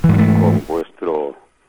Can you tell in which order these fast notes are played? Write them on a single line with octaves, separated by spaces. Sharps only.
E3 G#2 G3 A3